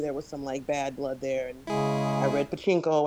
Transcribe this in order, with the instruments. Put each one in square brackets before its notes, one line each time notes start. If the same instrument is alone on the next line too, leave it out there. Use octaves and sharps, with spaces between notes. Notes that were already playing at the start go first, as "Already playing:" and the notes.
[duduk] C#3 [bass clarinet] G#3 [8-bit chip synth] E4 G#4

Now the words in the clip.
there was some like bad blood there, and I read Pachinko,